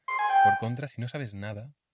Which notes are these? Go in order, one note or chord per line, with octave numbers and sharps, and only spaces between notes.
C6
G#5
G5